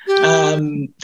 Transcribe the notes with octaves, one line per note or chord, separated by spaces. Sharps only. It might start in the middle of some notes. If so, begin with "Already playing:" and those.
G4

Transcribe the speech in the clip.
um,